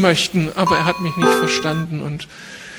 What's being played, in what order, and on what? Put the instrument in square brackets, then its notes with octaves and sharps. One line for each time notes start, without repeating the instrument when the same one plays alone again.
[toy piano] B5 [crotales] C#6
[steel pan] B3 A4 [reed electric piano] G4 D#6 [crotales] G6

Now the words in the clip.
möchten. Aber er hat mich nicht verstanden und